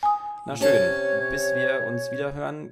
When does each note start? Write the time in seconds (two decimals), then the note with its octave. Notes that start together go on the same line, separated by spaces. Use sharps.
0.03 G#5 D#6
0.61 C3 C#4 C#5 A5